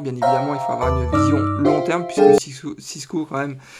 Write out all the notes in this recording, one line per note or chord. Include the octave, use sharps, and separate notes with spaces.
C5 C#5 E5 F5 G5 A#5
D#2 B4 E5 A5 D6
G2 D#4 D5 D6 E6 F6
E4 F4 G4 C5 E5 F5
G3 D4 G#4 A4 F5 G5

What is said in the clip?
Bien évidemment, il faut avoir une vision long terme puisque Cisco, Cisco quand même